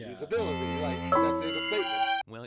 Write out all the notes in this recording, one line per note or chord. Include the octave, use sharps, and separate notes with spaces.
F2 A4
E4 C#5 B5 E6
F6 F#6 C7
G5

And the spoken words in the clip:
Yeah. usability. Like that's the end of statement. Well,